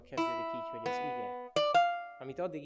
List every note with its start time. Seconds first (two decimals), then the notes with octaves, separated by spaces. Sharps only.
0.17 E4
0.86 B3
1.56 D5
1.74 F5